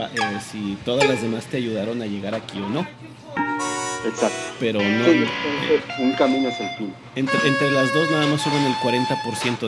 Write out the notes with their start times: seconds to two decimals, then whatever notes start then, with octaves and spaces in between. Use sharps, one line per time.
0.17 G5 C#6 G#6
1.00 G#4 A4 G#5 D7
3.37 D4 A#4 A#5
3.59 F#4 C#5 B5
4.18 E4 F#4 A#4 B4
4.79 G3
5.24 C#4 B4
5.90 F5
7.27 C#5
8.40 A5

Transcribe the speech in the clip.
eh, si todas las demás te ayudaron a llegar aquí o no. Exacto. Pero no. Eh, un camino es el fin. Entre, entre las dos nada más suben el 40%